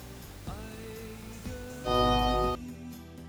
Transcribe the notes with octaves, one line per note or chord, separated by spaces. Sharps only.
G#1 B2 D#5